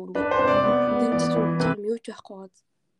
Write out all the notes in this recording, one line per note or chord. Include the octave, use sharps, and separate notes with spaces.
D4 B4
C5
C3
D5
B3
B3
E3 D5
E3
C3 B4